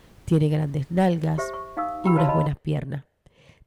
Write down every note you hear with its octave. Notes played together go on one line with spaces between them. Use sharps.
G4 C5 E5 C#6
C#6
D#4 F5 C#6 D#6 E6
E4 F#4 G4 G5 B5 E6
D#4 B4 C#5 F5 A5 C6
D#5 A5 B5